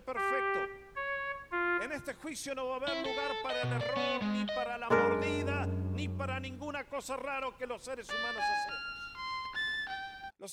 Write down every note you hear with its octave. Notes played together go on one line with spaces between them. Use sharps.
G4
C#5
F4
E4
A4
D#5
B2
D5
B3
G#3
D#5
F#2 G#3 D4 A#4
D5
G#5
F6
C6
A6
G5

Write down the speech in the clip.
perfecto. En este juicio no va a haber lugar para el error, ni para la mordida, ni para ninguna cosa rara que los seres humanos hacemos. Los